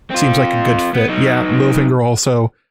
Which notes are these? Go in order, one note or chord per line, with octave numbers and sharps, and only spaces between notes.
C4 F4
B3
F#3 D#4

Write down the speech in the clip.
Seems like a good fit. Yeah, Littlefinger also